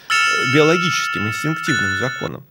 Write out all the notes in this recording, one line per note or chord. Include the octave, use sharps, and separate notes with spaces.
E6 F6 A6 C#7 E7 F7
F#6 A6